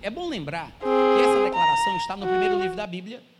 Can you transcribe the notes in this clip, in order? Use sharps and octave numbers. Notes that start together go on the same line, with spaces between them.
C4 G#4
A#5
F#4